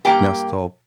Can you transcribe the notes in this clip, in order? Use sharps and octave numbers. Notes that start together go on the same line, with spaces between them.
G2 G3 A#3 G4 G5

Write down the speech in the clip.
miasto,